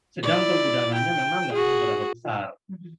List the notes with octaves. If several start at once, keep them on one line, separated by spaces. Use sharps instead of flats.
E4 D5
G5
F#4 G#4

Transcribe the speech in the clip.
Sedang pergudangannya memang nggak seberapa besar.